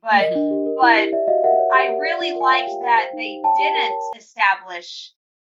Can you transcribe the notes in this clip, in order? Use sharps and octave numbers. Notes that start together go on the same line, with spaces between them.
A#4 D#5
D4
G4
A#4
E4
G4
D5 E5
F#4 D#5 F5
A#4 E5 F#5
C#5
G4
A#4
D5
F4
A#4 G#5
C#5 F5 G5
G4
A#4
C5
D#4
G4
C#5 G5 A5
G4
A#4
C#5